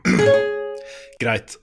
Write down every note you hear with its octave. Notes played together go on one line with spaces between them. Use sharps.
G#4
C#5
G#4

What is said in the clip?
Greit.